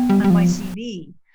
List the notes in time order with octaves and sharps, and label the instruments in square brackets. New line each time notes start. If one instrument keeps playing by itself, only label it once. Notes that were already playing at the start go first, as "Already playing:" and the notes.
Already playing: [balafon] B3
[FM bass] G3
G3
F3